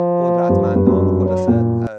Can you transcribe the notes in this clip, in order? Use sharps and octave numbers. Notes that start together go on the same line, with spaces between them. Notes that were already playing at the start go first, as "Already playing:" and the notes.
Already playing: F3
G2
G2
F#2
F#3
A#2